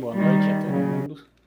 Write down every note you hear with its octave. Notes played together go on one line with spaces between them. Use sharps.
D#3 G3
C#3 F#3